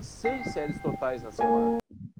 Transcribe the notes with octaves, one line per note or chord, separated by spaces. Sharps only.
G5 C7
A#3 G#5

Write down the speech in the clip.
6 séries totais na semana.